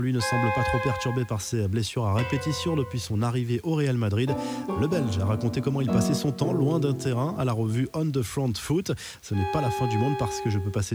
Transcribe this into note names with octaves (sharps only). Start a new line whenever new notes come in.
C5 G#5
F2 B4 C5 F#5 B5
B2 B3 C4 D4 F4
G4 G#4 A#4 C#5
E2 A#2 D3
F#3 A#3 E4 D#5 E5
C3 E3 F3 A3 F#4 G#4
G4 G#5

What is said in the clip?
lui, ne semble pas trop perturbé par ses blessures à répétition depuis son arrivée au Real Madrid. Le Belge a raconté comment il passait son temps loin d'un terrain à la revue On the Front Foot. Ce n'est pas la fin du monde parce que je peux passer